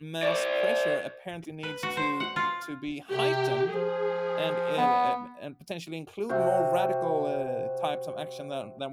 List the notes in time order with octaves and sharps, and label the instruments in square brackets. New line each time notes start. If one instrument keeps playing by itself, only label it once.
[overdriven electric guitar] C5 D5
[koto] B4
F#4
C5
F#5
F4
[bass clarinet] C3 [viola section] G4
[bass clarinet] F3 [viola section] G#4
[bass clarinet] B3
[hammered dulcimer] C3 F#4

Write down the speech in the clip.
mass pressure apparently needs to to be heightened and uh, and potentially include more radical uh, types of action than, than